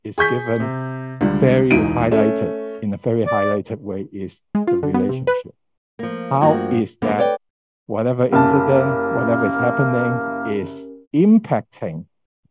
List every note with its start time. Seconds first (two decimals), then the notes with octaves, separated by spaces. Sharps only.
0.18 G#4 C#6 G6 B6
0.60 C3
1.21 C#2 D3 G3
1.70 E1 C#2 E3 D#4 D7 D#7
2.11 A3 C#4
3.27 D5
4.55 G#3
4.67 F4
4.83 D3
4.94 B3
5.09 C3
5.27 B4
5.99 F3 A#3
6.41 G2 F3 A#3 F#4
7.02 F#2 D3 A#3 B3 F5
7.18 B4 C#5 D5 F5 G5
8.33 F#1 A#3 C#4 G4 A#4 A5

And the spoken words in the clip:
is given very highlighted in a very highlighted way is the relationship. How is that whatever incident, whatever is happening is impacting